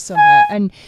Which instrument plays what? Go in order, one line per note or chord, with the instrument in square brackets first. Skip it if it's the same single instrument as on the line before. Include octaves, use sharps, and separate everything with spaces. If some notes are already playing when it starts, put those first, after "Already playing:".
[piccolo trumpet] G#5